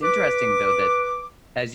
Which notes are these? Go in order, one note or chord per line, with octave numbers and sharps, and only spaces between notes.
B4 D6